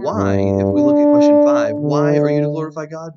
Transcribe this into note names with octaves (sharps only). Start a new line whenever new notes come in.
G2
D4
D3